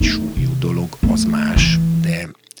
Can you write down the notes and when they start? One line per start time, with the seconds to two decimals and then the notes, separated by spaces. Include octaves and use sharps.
0.01 A3 D#4
0.37 C3
1.03 A3
1.56 E3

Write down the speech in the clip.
súlyú dolog, az más, de,